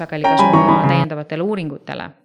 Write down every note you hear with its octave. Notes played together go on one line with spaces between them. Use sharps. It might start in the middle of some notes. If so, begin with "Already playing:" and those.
C#4 G5 A#5
G3 G#5 B5
E3 A#5 C#6
E3 G#5 B5
C#3